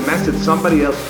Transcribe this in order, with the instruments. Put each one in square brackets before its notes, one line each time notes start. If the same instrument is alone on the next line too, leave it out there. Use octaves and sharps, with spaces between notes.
[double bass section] D#3 G3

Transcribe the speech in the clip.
message somebody else